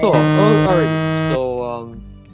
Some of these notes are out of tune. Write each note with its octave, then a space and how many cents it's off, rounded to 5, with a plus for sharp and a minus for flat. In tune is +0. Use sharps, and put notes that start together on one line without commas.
D#3 -25
D#3 +35